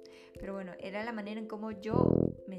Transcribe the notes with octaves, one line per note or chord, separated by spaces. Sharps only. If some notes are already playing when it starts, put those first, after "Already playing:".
E1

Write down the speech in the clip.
Pero bueno, era la manera en cómo yo me